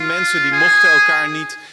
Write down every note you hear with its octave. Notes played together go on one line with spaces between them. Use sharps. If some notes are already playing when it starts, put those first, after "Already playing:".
Already playing: F4
G#4